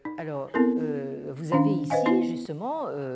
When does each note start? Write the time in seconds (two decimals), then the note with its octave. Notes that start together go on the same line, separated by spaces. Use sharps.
0.05 D#4
0.54 B3 C4 E4 A4 A#4
1.52 D#3 C#4 D4 F5
1.90 B4 C5 D#5 F5 G#5
2.06 B3 E4 C6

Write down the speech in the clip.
alors, vous avez ici justement